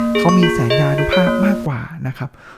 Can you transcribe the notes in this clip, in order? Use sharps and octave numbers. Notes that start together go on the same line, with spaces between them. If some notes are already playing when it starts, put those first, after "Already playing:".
Already playing: A#3
G#4
C#6
F4
G#4 D#5
F4
C#5
A#3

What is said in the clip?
เขามีแสนยานุภาพมากกว่านะครับ